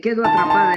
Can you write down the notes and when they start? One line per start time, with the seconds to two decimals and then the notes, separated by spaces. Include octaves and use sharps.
0.24 D#3 A5
0.37 C6
0.45 D#4
0.50 A5